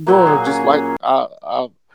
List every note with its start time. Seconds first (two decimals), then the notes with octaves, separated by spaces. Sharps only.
0.07 A#2 F#3 A#3 F#4
0.27 G#4
0.46 C#4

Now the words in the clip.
door just like I, I.